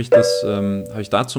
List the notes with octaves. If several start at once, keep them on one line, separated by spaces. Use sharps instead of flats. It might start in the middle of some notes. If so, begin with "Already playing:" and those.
B4 D5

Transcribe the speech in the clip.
ich das, ähm, habe ich dazu